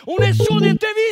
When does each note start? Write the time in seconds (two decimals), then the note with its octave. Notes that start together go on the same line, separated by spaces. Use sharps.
0.18 A2 A4 B4
0.40 G#4 A#4
0.50 E3 A3
0.61 F#4 G#4